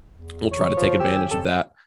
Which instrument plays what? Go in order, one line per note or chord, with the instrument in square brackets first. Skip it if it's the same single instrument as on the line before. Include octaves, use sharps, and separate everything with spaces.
[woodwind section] E2
D3 D#3 C#5
[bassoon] F3
[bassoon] G4 [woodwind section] G#5 E6
[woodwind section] F2 [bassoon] A4